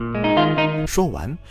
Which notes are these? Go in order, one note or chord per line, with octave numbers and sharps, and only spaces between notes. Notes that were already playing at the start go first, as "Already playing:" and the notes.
Already playing: A#2
G#3
D#4
D#3 F4
D#3 D#4